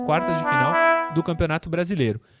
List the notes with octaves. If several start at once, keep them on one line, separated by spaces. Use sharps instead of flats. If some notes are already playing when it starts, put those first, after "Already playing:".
Already playing: B3
E4
D4
E4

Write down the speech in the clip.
quartas de final do Campeonato Brasileiro.